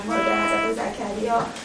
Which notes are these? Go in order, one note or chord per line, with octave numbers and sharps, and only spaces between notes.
E4